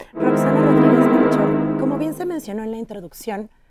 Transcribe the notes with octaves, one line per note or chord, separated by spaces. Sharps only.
D#3 F3 G#3 B3 C4 E4